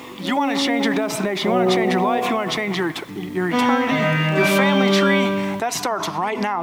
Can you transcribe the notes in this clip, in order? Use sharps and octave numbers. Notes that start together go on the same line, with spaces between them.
C#4
B2 F#3
B3
B3
D#3
G3